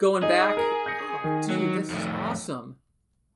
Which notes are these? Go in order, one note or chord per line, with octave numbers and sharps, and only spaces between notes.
D#4 G#4
A#4
G6 A#6 C#7
D#3
F#3
F2 A2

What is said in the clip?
going back. Oh, dude, this is awesome.